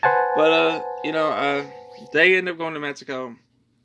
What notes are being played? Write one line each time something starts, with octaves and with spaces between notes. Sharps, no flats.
B4 C5 F#5 G#5 A5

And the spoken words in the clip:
But uh, you know, uh they end up going to Mexico.